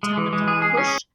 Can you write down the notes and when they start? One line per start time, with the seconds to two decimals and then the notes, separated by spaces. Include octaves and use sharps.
0.03 G#3
0.17 E3
0.33 G#3
0.48 G#4
0.62 G#4
0.77 C#4